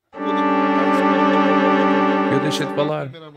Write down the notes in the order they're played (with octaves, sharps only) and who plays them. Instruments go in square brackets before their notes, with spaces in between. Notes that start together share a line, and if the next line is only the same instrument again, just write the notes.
[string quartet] G3 C#4 D4 G4 A4